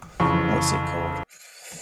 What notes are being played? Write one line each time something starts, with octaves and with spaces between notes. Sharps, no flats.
F2 C#3 E3 C#6